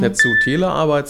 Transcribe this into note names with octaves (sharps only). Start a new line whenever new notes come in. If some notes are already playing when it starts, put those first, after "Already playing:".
A6